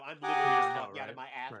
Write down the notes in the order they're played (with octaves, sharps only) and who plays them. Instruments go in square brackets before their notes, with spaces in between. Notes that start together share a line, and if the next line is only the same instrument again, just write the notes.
[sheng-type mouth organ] G4 F#5 G#5 A#5 D6 D#6